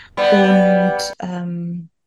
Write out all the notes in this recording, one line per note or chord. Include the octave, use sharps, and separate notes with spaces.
G3 B3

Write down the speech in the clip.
Und ähm,